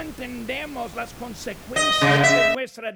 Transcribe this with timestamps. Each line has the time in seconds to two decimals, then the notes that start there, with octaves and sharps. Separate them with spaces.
1.76 D#5
2.01 C#3
2.24 E5